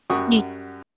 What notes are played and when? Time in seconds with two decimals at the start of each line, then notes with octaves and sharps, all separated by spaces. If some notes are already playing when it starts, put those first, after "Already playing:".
0.10 F#2 G3 F#4 G4 C#6 D#6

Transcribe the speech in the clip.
你